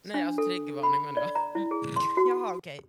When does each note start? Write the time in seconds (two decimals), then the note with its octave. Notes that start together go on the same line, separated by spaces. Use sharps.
0.14 D4
0.38 A4
0.83 B5
1.17 D5
1.35 A#5
1.55 E4
1.71 G#4
1.96 C6
2.17 F#4